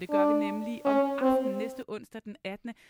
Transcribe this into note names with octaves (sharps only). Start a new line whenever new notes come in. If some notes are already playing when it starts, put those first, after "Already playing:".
D4
C#4
C4